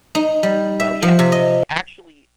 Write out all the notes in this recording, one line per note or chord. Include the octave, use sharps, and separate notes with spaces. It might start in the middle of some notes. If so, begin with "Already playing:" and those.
D#4
G3
E5
F3
C3
D#5